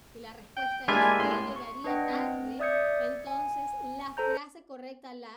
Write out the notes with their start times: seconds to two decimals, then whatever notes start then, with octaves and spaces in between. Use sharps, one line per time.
0.56 G5
0.88 G#3 A#3 D4 E4 F4 G4 G#5
1.19 A2 C6
1.56 C#6
1.84 D4 B4 D#5 F#5 G5
2.10 C4
2.60 D5 E5 D#6 G6 G#6 C#7
3.27 G#5
4.17 A4 C5 A#5 G6